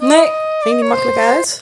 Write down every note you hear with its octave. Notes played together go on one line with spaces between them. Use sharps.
D#5
D5
D#5
C#5
C5